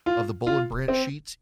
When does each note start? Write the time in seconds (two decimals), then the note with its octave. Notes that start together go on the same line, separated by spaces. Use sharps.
0.06 F4
0.47 F4
0.88 C4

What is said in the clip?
of the and Branch sheets.